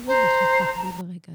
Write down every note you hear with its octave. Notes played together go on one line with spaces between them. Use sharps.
C5 A5 A#5